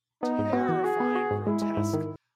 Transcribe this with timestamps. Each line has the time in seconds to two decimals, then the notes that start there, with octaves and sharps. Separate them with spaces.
0.22 B3 D#4
0.38 G#2
0.53 B3 F#4
0.69 E3
0.84 F#4 G#4
1.00 B3
1.15 F#4
1.31 G#2
1.47 G#3 E4
1.62 G#3
1.77 G#2
1.93 D#3